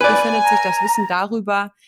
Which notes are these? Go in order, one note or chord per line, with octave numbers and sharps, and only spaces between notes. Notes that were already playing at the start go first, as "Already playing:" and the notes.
B4 D5 G#5
A#5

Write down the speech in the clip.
befindet sich das Wissen darüber,